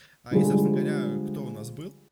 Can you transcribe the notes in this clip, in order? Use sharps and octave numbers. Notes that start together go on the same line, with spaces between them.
D3 F3 G3 G#3 G#4